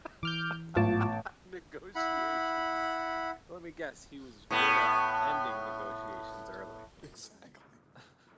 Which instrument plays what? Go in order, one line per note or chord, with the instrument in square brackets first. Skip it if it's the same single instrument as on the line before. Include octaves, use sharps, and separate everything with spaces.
[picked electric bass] E3 [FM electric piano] D6 F6 G6
[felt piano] A1 [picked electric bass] G#2 F#3 [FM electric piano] B3 A5 D6 [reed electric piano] F4
[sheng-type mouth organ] E4 F#5 B5
[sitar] A2 B3